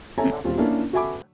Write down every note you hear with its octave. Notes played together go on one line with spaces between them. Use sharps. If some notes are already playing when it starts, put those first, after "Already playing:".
A4 C#5 E5 G#5 A#5
D#1 C4 F4
A#3 C#4 D4 E4
F#4 A4 E5 G#5 B5 D6